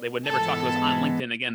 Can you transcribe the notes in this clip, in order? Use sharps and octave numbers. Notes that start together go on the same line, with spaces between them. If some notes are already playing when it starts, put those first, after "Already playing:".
G#2 E3 G#3 B3 A4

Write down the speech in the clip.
They would never talk to us on LinkedIn again.